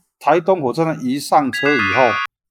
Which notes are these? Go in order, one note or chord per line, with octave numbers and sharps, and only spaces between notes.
G#6 B6 F7
D6 F#6 G#6 B6 C7 E7
C#6 D#6 F6 A6 B6 D#7
F#6 D7
C#6 D#6